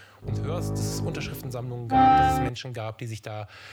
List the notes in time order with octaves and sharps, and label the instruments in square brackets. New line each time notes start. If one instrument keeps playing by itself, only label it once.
[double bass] G#1
[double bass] D2 [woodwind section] C4